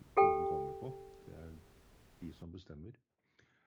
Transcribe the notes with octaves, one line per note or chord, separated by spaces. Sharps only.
G4 A4 G5